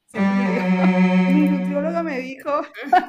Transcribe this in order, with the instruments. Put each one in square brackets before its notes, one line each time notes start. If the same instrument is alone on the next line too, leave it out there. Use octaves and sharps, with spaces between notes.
[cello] G3
F#3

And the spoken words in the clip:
Siempre le digo, mi nutrióloga me dijo,